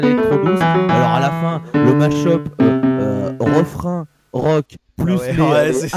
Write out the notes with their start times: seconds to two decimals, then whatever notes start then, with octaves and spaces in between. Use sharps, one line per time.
0.03 B3
0.17 A3
0.31 G3
0.46 F#3
0.60 E3
0.74 F#3
0.89 E3
1.74 D3
2.60 C3
2.83 C3
3.46 D3